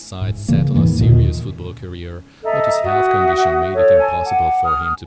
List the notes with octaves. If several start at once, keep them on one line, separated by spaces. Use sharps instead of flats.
G#2
C#3 E3 A#3
D#2 G#2 E3 A#3
D#2 A#2 D3 D#3
A4 D#5 E5 A#5
F#4 E5 D#6
A4 C#5
G#5 A5
F#5 D6
D#6 F6